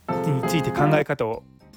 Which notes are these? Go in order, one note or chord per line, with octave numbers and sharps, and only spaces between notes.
C3 F3 G#3 A4
C3 F3 G#3 G#4
D3 G3 F4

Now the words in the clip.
について考え方を